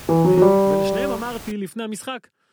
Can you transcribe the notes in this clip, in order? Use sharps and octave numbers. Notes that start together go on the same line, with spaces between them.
E3
F#3
F#3
G3